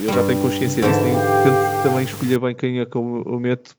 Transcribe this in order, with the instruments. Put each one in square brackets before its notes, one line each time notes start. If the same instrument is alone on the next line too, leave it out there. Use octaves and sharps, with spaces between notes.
[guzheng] G2 G3
[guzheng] G#2 D3 E3 [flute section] A5
[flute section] G4 F5